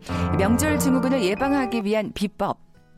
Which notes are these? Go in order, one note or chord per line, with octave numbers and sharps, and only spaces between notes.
G1 F2
F3 D4 A#4
G4 D#7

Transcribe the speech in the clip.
명절 증후군을 예방하기 위한 비법,